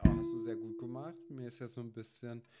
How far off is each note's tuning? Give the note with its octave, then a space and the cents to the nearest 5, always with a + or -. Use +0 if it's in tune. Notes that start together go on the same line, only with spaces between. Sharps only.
E4 +35